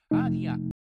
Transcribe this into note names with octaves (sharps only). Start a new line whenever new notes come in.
F2 C3 F3 A3 D#4